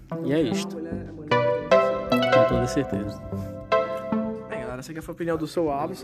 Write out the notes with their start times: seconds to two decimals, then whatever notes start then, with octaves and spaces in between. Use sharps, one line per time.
0.11 E3
0.52 G3
0.92 G1
1.31 B2 B4 D5
1.71 G3 C5 E5
2.12 B2 E5
2.22 F#5
2.32 C5 E5
2.52 B1
2.92 G2
3.32 G2
3.72 A3 C5 E5
4.12 A3
4.52 A3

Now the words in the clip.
então, E é geral, isto, A mulher, a mulher é mais beneficiada. com toda certeza. Bem, galera, essa aqui foi a opinião do Sou Alves.